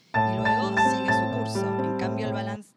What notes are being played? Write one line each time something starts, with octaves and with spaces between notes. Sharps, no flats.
A2 A5 A6
A2
A5 A6
G3
A5 A6
C4
A2 A5 A6
A2
G3
C4
A2
A2